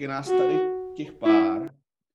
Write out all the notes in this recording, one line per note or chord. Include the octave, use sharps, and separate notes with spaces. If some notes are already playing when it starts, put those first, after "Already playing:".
F#4
E4